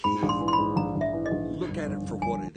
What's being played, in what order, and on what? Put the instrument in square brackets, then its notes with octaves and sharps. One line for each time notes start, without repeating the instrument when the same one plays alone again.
[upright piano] G#2 [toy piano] B5
[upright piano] A#1
[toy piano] C6
[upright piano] E3
[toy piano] C6
B5
[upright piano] G#2
[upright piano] A#1 [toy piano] A#5
[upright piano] A#1
[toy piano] E5
[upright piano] E3
[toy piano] D#5
[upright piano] A#1
D#3
G1
G1
G1
[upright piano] G1 [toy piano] G#5